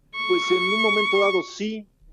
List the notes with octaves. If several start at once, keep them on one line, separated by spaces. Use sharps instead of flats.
C#6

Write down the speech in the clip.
Pues en un momento dado sí,